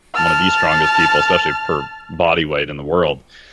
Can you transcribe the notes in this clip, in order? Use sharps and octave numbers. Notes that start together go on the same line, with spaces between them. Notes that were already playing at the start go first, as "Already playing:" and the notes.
A5 F6